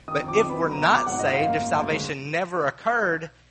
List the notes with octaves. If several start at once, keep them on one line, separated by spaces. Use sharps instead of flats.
D#3 D#6
F2
D6
F2
B3 B5
F#3
A#5
B1
F#3 D6
G#1 F#5
G#2 D#5
F#2 F5
A#3
F#2
D2
G#3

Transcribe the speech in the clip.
But if we're not saved, if salvation never occurred,